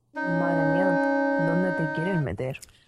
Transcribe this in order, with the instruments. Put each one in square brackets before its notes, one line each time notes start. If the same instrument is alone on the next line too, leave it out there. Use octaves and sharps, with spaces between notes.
[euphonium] C#4 [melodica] D#4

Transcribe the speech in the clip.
madre mía ¿dónde te quieres meter?